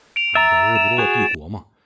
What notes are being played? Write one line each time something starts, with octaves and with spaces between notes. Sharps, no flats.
D7 F7
E5 A#5 A6
E7
F#4 G#4